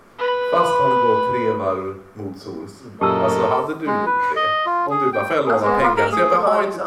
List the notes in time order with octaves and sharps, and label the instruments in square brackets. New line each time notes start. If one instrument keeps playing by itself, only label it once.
[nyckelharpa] B4 B5
[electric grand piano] F#2 A#2 [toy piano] G4 A5 E6 [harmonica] A4 D#5 [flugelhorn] A#4
[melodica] G#3
B4
D#5
F4
G#4
G5
G#4
G#3
F4
A#4
G#4